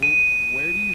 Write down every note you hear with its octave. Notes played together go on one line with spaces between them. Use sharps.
D#7